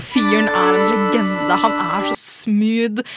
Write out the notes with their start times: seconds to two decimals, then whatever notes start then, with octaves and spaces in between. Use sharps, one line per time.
0.11 B5
0.16 D4 A5 D6
0.47 A4
0.62 B5 E6
0.77 D4
1.07 D4
1.38 D4
1.68 D4
1.99 G4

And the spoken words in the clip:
Fyren er en legende. Han er så smooth.